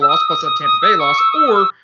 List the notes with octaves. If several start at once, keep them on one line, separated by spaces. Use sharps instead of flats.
E6
D#6
D#6
D#6
D#6
E6
C#6
E6
D#6
E6
D#6
E6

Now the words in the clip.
loss plus a Tampa Bay loss, or